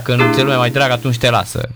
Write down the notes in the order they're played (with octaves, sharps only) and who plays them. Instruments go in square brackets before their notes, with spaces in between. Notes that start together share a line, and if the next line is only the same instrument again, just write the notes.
[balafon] A3 D4 E4 G4 G#4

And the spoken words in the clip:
când ți lumea mai drag, atunci te lasă.